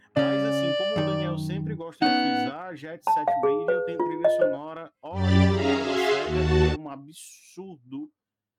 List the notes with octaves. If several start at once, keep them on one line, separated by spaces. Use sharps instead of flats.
C#3 C#4 D5
F#2 D#3
B3 C#4 D#4 F#5
A5
F5
G#4
B4
F4
D#5
C5
F#2 G4 D5 B5 A6
C#4 G#4 E5 F5 A#5
F#4 G#4 E5 F5 C6
D#2 F#4 A5